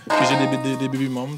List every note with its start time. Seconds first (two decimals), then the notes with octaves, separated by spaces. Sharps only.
0.10 C3 F3 G#3 D#4
0.20 F4
0.31 D#4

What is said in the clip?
que j'ai des, des, des baby moms.